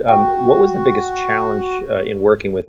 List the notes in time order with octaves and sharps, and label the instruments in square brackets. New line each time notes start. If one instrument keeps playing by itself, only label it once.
[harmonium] F#4 [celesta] G5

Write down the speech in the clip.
Um, what was the biggest challenge uh, in working with